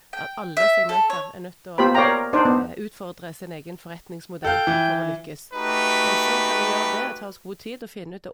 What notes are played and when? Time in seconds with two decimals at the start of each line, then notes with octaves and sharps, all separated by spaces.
0.13 G5
0.57 E5
0.89 A4
1.10 C#5
1.78 A#3 B3 F4 G4 C5 B5
1.95 A#4 C#5 D5 F5 G5 A#5
2.08 A#4
2.33 D4 D#4 C5 D5
2.45 B3
4.44 A4 F5 G5
4.67 E3
5.54 A3 D#4 F#4 G4 B4